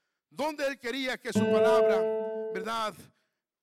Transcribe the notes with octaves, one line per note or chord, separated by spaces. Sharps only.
A3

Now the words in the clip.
dónde él quería que su palabra, ¿verdad?